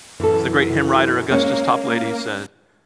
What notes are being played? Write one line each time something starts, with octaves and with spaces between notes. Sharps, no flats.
F#2 E3 A4
G#3 A#3 C#4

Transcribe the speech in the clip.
As the great hymn writer Augustus Toplady said,